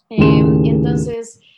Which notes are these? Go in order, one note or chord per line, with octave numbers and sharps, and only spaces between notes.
D#2 A2 C#3 G#4 C6 E7